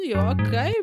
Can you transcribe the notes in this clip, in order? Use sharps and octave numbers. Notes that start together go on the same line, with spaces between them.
F#2
G#2